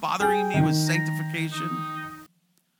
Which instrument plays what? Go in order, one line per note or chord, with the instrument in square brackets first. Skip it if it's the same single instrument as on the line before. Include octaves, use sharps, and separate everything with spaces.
[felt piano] G#4 [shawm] G5
[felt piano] D#3
[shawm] A#5
D#4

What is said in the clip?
bothering me with sanctification.